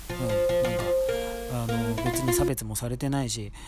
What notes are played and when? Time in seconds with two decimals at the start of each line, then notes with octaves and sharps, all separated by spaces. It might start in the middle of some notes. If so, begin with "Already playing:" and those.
0.09 F3
0.29 F3
0.49 F3
0.64 F3
0.79 F3
1.08 A#3
1.69 A#3
1.98 E4
2.06 F4
2.13 E4
2.28 F4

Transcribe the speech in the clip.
うん。なんかあの別に差別もされてないし